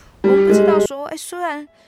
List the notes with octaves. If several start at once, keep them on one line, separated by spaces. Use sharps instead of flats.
G3
G#3